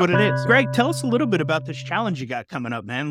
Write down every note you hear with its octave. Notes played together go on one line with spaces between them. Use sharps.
C3 D5 B5 F#6 G#6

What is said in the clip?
what it is. Greg, tell us a little bit about this challenge you got coming up, man.